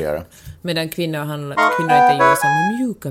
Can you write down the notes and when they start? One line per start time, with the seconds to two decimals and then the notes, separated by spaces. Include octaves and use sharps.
1.57 A3 D#4 F5 A#5 C6 C#6
1.69 B4
1.88 B3 G5
2.19 E4 B4 C#5
2.42 G#5